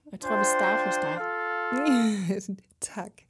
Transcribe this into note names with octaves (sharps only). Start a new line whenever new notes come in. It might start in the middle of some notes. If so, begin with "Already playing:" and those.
D4 F4 C5 G5
F4 A4 F5